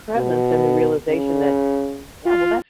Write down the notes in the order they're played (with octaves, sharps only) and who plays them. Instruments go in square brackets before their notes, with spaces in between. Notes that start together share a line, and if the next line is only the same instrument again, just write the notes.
[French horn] B2
C#3
F4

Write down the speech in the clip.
presence and the realization that, yeah, well that's